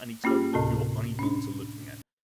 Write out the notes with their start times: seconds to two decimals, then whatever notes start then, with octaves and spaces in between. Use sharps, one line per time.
0.24 A#3 C#4 F4 G4 G#4
0.53 D2 A2 C3 A4 A5
1.19 C#4 D4